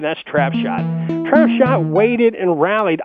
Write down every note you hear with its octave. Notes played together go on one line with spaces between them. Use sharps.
E3
A#3
E3
E4
A#3
D#3
F#5